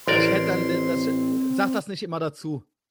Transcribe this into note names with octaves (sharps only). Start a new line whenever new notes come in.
A1 C4 A#4 D5 C6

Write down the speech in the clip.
Ich hätte dann, das, sag das nicht immer dazu.